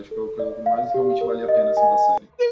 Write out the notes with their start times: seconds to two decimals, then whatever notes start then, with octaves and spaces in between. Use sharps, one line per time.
0.11 A4
0.39 D5
0.66 F5
0.94 G4
1.21 A#4
1.48 D#5
1.77 G#5